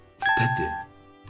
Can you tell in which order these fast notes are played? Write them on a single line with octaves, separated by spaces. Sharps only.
G5 G#6 A5